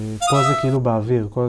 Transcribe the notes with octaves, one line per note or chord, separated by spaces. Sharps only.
F5
D#6
E5